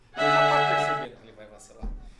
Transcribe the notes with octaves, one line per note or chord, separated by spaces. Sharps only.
D3 E5 F#5 G#5